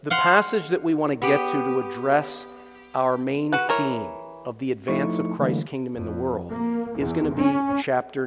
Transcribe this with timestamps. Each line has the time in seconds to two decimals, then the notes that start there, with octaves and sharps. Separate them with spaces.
0.10 F5 F#5 C6
1.22 B3 G4
3.53 F#4 B4 F#5
3.69 E3 A#4 C#5
4.88 F3 A3 D#4 E4 C#6 C#7
5.39 D3 E3 G3 A3 A#3 E4
5.95 F2
6.49 A#3
6.98 E2
7.37 C#4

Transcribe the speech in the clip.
the passage that we want to get to to address our main theme of the advance of Christ's kingdom in the world is going to be chapter